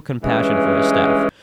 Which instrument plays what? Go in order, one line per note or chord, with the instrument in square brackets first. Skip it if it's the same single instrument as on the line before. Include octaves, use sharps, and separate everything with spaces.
[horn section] G2 E3 G#3 C#4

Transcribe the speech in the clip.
compassion for his staff,